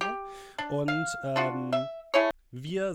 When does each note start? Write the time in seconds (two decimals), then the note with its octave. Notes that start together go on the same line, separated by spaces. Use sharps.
0.01 G4
0.58 D4
0.88 F5
1.36 D4 F4 F#4
1.73 E5
2.14 A3 E4 G#4 C#5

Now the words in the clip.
so. Und ähm, wir